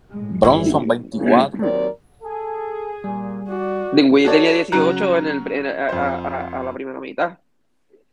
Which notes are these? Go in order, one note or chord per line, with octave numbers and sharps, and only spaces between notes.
A2 G#3
G1 C3 D#3 E4
G2 C#3
D#2 F#3 C4 A#4 D5
G#4 A4
A#2 G3
F#4 D5
F#4 A4 C#5 D5
C#3 F#3 C#4 F#4 A#5 F#6
F2 C5